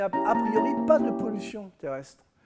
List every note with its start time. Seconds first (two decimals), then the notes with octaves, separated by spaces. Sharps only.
0.13 C#4 E4 G4 A#5
0.28 A5
0.35 A#3 A#5
0.45 A5
0.56 C#4 E4 G4 A#5
0.77 A#3
0.99 C#4 E4 G4
1.20 G3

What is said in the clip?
a a priori pas de pollution terrestre.